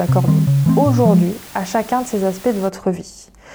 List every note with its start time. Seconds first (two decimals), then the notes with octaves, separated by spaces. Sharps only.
0.08 C3
0.28 D#3 G3 C4
0.47 C#3
0.66 E3 A3 C4
0.86 A#2
1.05 F3 G#3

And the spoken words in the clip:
accordez aujourd'hui à chacun de ces aspects de votre vie.